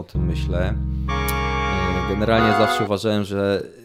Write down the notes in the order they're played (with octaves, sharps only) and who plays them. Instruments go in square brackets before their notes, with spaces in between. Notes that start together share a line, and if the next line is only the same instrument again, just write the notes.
[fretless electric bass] C2 D#3
[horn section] C#3 A#3 [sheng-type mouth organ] C#6 D6
[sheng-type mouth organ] B3 F5 [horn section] F#4 G#4 F#5